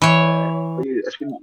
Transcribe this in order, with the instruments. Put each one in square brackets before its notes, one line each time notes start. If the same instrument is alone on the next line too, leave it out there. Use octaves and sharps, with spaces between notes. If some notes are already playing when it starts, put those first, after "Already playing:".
[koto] E3 C#5